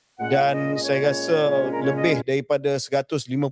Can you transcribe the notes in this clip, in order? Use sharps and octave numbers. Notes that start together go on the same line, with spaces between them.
A#2 G#3 C#4 F#5
D#5
D#5
C#5
A#2 G#3 C#4
A#4
C#5
D#5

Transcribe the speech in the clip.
dan saya rasa lebih daripada 150